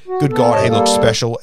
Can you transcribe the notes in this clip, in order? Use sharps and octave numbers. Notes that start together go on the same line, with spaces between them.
F#4
B3 A4
F#2 C3 C#5 D#5 A5
G3 A#3 A4